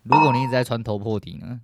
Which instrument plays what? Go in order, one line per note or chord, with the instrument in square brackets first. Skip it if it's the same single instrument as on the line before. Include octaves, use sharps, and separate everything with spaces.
[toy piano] A#5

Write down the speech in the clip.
如果你一直在穿头破底呢？